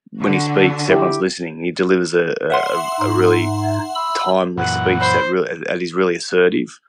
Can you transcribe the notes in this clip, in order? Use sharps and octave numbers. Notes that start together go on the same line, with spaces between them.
D3 F#4
E4 G4
E5 F#5 C6
G#2 D#4
B5 E6
F#2 A#2 E3 F#5
C5 B5